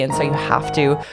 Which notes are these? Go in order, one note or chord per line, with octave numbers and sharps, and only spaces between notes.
G#1 G#2 D#3 A#5
F#5
G#5